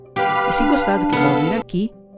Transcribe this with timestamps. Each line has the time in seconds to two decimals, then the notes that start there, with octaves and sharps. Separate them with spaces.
0.16 G4 B4 F5
0.58 D4
1.13 B3 A4 F5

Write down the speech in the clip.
E se gostar do que vai ouvir aqui,